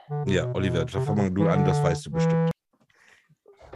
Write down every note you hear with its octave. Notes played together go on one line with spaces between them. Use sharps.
D3
C3
B2
B2
C3
D3
C3
E3
D3
E3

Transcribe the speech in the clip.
Ja, Oliver, da fang du an, das weißt du bestimmt.